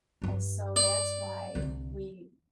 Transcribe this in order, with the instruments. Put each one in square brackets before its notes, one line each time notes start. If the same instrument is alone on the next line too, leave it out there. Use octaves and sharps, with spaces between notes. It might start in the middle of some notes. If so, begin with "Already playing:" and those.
[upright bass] G2 G3
[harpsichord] D5
[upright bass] C2 D3